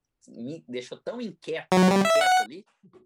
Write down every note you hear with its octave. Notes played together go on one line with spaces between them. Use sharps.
F#3
G3
E5
F#5